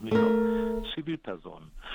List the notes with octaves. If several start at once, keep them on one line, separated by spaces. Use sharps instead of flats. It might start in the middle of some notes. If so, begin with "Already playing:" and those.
A3 A#4